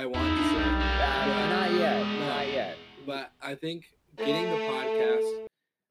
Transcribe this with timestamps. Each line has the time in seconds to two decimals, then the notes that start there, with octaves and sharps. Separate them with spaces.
0.14 E2 F3 D#4 E4 E5
0.37 G2 D4
0.57 B1 G3
0.81 A#3 G4
1.22 E2 B2 G#3 G#4
4.19 A3 A4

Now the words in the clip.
I want to say it. uh, but- not yet no. not yet But I think getting the podcast,